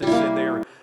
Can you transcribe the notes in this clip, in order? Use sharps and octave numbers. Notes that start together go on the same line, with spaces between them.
G3 A#3 E4